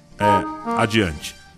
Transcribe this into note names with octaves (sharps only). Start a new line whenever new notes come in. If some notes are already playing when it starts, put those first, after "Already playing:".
D#4
G#4
A#3